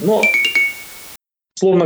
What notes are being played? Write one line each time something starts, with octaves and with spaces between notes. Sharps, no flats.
D7
C#7
F7
C#7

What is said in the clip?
но, словно